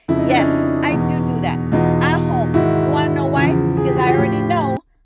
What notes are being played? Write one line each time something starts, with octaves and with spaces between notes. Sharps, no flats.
F2 C#3 F3 E4
D#4
D4
C#4 D#4
E2 B2
E2 B2 D#4 F4
G#2 D#3 E4 F#4
E2 C#3 F3
G#4
G4
F#4
F4 G4
A2 F3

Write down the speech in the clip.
Yes, I do do that at home. You want to know why? Because I already know